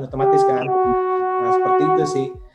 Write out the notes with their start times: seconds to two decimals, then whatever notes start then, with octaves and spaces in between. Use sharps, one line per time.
0.18 G4
0.67 F#4